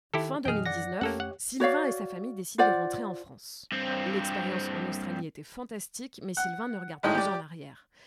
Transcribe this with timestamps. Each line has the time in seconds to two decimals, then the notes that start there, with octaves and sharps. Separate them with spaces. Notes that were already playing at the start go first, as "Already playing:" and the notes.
0.14 D#3 E4 G4 A4
0.45 F#2 B2 E3 G#4 D#5 G5 F6
0.66 D5 F#5 A#6
1.01 F2 A3 A#3 C#4 G4 A4 C#5 F#5
1.20 F#5
1.60 F#4 C#5 D5 F5
2.58 F4 C5 D5 F#5
3.72 G2 C4
6.37 F#5
7.03 A1 A2 D#3 G#3 D#5 G5
7.15 G4 D5